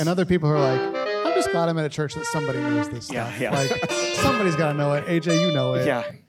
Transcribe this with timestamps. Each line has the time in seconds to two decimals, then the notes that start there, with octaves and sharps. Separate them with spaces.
0.55 E3 G3 G4
0.93 C4 D5
1.06 G#4 D#5
1.26 B4 E5 F5
1.44 G4
2.09 A#4
2.50 D4
3.56 B4
3.89 D4 F4
4.17 F#3 G#4 C5
5.29 D5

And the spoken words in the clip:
And other people who are like, I'm just glad I'm at a church that somebody knows this Yeah, stuff. yeah. Like somebody's got to know it. AJ, you know it. Yeah.